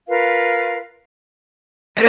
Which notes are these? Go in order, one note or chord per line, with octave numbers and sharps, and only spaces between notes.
F4 A#4 B4 F5